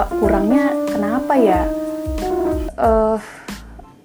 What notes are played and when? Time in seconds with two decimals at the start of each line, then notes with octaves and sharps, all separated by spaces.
0.11 F4
0.24 E4
0.37 D#4
0.50 D4
1.36 E4
1.47 D#4
2.22 F#4
2.30 F4
2.38 E4
2.45 D#4